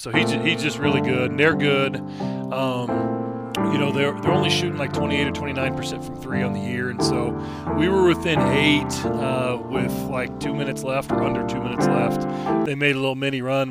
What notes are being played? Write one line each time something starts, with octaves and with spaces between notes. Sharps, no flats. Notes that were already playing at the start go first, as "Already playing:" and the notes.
A#2 A3 C4
G2 D3 A3
G2 D3 G3 C4
C3 G3 C4
A#2 A3 C4 E4
A2 G3 D4
G2 D3 F3
F2 E3 A3 D4
D3 F3 C4 F4
G2 D3 G3
E2 D3 A3 E4 G4
E2 E3 A3
E2 C3 G3 D4
A#2 A3 D4 F4
D2 C3 G3 C4
D3 A3 E4
C2 A#2 G3 D4 F4
D3 G3 C4 F4
E3 A3 E4 G4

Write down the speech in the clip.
So he's he's just really good, and they're good. Um, you know they're they're only shooting like 28 or 29 percent from three on the year, and so we were within eight uh, with like two minutes left or under two minutes left. They made a little mini run.